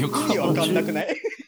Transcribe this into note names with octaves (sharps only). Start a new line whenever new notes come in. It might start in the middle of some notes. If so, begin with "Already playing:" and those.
Already playing: B2 G#3 D#4 G#4
D#3 G#3 D#4 A#4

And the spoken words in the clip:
横浜意味わかんなくない？